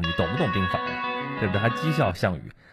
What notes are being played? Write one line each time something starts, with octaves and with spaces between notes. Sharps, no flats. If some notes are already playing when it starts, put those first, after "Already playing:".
C#5
B3
F#4
C#5
B3
F#4
B3
C#3
G#3
C#5
B3
F#4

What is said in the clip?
你懂不懂兵法呀？对不对？还讥笑项羽，